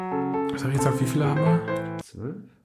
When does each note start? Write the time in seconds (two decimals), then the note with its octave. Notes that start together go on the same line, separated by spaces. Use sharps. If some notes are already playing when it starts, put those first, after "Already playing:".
Already playing: F#3
0.11 C#3 A4
0.33 C#3 A4
0.57 C#3
0.78 C4 A4
1.01 E3
1.24 A2 G#4
1.36 C5
1.46 A2 A4
1.68 E3 C5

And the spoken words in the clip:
Was habe ich gesagt? Wie viele haben wir? Zwölf?